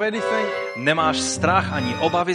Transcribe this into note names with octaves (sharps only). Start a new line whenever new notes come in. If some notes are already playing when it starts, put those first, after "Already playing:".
G4 B4 C#5 E5 F#5 B5
C6
F2 G3 C4
F#2 A#2
A2 D4 D#6 A#6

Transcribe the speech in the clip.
anything nemáš strach ani obavy